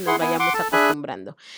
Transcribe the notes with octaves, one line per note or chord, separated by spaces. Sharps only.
E4 G#4 F#5 C6
B3 E4 G#5
F#5 C6 D6
A4 A5
D4 G#4 E5 G#5 B5 F#6